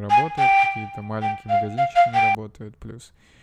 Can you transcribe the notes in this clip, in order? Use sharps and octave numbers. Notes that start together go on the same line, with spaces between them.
G#5
G5
G5
F5
F5
F5
G5